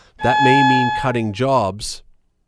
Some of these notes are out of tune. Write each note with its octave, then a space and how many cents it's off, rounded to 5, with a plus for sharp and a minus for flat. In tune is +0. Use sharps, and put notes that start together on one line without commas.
G#5 +40